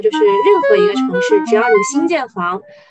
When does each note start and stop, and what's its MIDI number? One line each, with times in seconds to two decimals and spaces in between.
0.13 0.22 63
0.27 0.62 83
0.63 0.74 73
0.76 0.88 68
0.94 1.06 60
1.13 1.29 71
1.30 1.43 63
1.47 1.58 58
1.61 1.71 78
1.75 1.85 84
1.92 2.06 61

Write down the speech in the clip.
就是任何一个城市，只要你新建房。